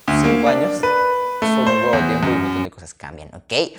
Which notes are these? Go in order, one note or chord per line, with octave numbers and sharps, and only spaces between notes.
D2
A#3
D4
B4
A3
C5
E2
F#2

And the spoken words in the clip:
5 años son un huevo de tiempo y un montón de cosas cambian, ¿ok?